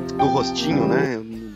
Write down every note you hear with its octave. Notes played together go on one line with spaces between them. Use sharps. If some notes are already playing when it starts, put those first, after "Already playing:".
Already playing: C3 F3
G5
C#3 E3 G3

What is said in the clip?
do rostinho, uhum. né?